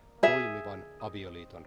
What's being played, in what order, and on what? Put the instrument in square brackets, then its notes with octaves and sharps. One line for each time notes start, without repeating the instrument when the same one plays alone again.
[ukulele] G#4 E5